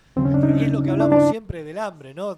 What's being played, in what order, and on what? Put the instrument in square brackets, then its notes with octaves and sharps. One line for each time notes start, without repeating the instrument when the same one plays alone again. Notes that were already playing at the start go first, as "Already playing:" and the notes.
[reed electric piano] D#2 C#3 F#3 C4
C#4
D4
D#4
E4
D4
D4